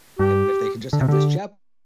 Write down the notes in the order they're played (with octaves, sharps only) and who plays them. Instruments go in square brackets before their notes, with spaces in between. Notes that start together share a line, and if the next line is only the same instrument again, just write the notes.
[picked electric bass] G2 [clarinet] G4
[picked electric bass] D3
C3
[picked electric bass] D3 [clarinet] G4